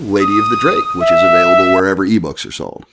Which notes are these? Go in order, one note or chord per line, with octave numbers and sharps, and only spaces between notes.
D#6
E5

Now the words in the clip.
Lady of the Drake, which is available wherever ebooks are sold.